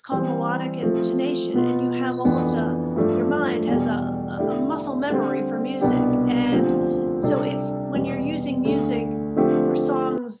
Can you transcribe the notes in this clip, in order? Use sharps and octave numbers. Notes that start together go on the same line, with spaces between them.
E3 G3 C4
F3 A3 C4
B2 B3 F4
F2 E3 B3 D4
G2 F3 A3 D4
E2 B2 G3
D3 A3 E4 G4 D5
D3 G3 C4
C2 B2 B3 D4 G4
D2 D3 F3 C4 G4
C3 G3 D4 A4
E2 B2 G3 B3
D2 D3 A3
D3 F3 A3 C4 G4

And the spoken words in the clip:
called melodic intonation. And you have almost a, your mind has a, a muscle memory for music. And so, if when you're using music or songs